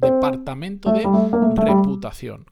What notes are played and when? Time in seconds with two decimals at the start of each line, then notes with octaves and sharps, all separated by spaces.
0.03 C4
0.86 A3
1.04 G3
1.14 A3
1.33 A#3
1.42 A3
1.58 A3
1.68 G3